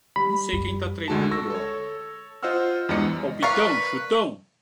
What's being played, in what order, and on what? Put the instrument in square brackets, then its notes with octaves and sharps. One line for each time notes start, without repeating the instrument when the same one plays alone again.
[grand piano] G3 [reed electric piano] B5
[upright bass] F#2
[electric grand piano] D2 D3 G#3 F#4 A5
C#6 E6 A#6
A4 C#5
F4 C5 D#5 F#5 E6 F6
E2 G2 G#3 D5 D#5 C#7
[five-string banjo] A#4 D5 F5 [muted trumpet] B4 [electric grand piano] C#6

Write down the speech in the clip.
Não sei quem está treinando melhor. Palpitão, chutão,